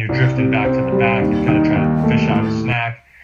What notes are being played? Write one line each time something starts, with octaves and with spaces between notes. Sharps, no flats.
C2
C3
C4
G3
D#2
D#3
D#2
A3
A2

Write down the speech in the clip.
you're drifting back to the back. You've got to try to fish out a snack